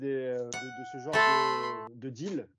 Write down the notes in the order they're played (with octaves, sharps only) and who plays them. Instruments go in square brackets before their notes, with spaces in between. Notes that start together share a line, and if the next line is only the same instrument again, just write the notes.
[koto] F#5
[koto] A3 A4 [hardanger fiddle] B5 C6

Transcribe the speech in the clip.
des, euh, de, de, ce genre de, de deal.